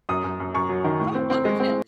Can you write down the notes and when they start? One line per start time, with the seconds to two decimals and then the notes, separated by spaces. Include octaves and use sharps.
0.09 F#2 D#6
0.24 F#2
0.40 F#2
0.54 F#2 C#6
0.69 F#3
0.84 D#3
1.00 A2
1.15 C4
1.30 C4
1.45 G#3
1.60 C4